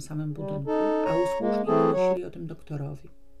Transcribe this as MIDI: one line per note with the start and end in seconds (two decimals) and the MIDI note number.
0.37 0.56 55
0.67 1.04 63
0.67 1.04 69
1.05 1.38 73
1.05 1.38 82
1.41 1.61 56
1.41 1.61 58
1.67 1.91 52
1.67 1.91 57
1.67 1.91 60
1.67 1.91 68
1.67 1.91 69
1.93 2.12 54
1.93 2.12 73